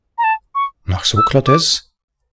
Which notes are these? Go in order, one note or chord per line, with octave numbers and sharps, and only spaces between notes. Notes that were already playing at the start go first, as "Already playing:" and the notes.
A#5
A5
C#6
E6
D6